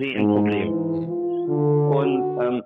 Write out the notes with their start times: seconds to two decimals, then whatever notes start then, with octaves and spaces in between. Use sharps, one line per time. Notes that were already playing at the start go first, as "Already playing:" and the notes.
0.16 G#2
0.65 E3
1.08 F4
1.48 D3
2.01 F#4